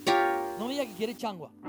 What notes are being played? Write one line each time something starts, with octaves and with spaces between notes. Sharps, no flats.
F4 G4 A#4 C#5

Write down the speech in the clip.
no me diga que quiere changua.